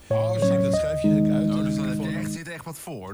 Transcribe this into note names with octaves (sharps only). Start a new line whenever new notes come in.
A2 C#5
F#3 C#4 C#5
D#2 D#5
D#3 G#3 D#4